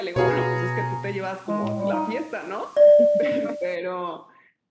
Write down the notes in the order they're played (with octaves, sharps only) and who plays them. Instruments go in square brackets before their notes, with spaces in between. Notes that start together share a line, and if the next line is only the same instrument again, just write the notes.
[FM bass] B2 [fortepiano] B3 F#4 F5 [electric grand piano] G#4 C#5 [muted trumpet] A#5
[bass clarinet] G#3
A2
G3
D#4
[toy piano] D5